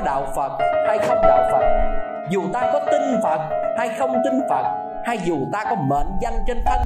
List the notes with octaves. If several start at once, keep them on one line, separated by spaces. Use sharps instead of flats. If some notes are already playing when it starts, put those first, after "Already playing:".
Already playing: E5 F#5
D#5 F5
D#5 F5
E5
D#5
E5
E5 F#5
E5 F#5
E5
D#5 F5
E5 F#5
D#5 F5
E5
D#5
D#5 F5
E5
E5
E5
E5 F#5
E5
D#5 F5
F#5 G#5
F#5 G#5
G5 A5
F#5 G#5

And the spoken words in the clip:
đạo phật hay không đạo phật, dù ta có tin phật hay không tin phật, hay dù ta có mệnh danh trên thân